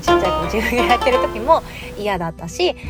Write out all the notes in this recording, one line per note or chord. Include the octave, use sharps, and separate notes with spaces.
D#3 A3 C4 F4
D#4
D3 G3 A#3
C3 G3 A#3 F4
G4
A4
F3 A3 C4 C5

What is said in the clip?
ちっちゃい子自分がやってる時も嫌だったし